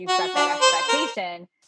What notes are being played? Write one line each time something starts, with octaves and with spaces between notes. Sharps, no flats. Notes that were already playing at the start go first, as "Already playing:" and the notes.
F#4
D4
C5
A#4